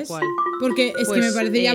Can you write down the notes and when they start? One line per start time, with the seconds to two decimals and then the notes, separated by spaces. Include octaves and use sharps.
0.22 F4 C6
0.38 D6
0.46 F4
0.53 E6
0.70 F4
0.94 C5
1.17 C5
1.42 F4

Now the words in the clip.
Tal cual. Porque es que me pues, parece ya